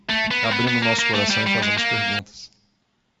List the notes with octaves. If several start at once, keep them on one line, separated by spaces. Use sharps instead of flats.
A3
B3
A#3
B3
B3
A#3
A#3
A3
G3
G3
G#3
A#3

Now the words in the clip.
abrimos nosso coração e fazemos perguntas.